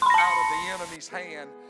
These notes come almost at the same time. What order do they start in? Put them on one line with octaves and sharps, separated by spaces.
C6 B5 A#6 A5 C#7